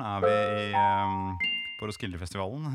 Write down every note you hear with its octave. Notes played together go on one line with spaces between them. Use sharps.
A4 C5 F5 E6
G5 A#5
C7 F7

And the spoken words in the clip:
Er vi i eh, på Roskilde-festivalen?